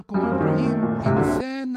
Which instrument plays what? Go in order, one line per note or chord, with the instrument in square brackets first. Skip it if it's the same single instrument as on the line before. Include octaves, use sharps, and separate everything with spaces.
[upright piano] F#2 [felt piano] G3
[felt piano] A#3
[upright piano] F#2 [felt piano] C4
[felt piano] D#3
[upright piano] A3
A3
A#2
C2
[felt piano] C3
[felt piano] D3 [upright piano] F#3